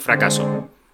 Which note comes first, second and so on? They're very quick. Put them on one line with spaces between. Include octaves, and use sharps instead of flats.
D3 C4 G#3